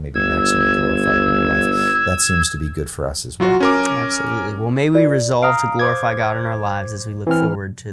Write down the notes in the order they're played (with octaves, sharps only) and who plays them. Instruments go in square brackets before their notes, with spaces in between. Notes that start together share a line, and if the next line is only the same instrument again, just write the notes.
[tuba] G1 [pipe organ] E6 G#6
[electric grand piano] F#3 F4 F#4
C#4 A#4 D6
[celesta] F4 A#4 D5
[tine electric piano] F5 A#5 [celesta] D#6 F6 D7
[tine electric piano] C5 D6 G#6
E3 C4 F6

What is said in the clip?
may be maximally glorified in your life. That seems to be good for us as well. Absolutely. Well, may we resolve to glorify God in our lives as we look forward to